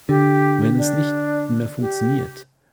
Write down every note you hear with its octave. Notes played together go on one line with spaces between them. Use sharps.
D3 G4
D4
G4